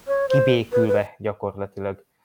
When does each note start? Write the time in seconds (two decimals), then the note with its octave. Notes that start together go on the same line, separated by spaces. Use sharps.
0.07 C#5
0.29 C5
0.72 B4
0.88 B4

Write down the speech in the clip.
kibékülve gyakorlatilag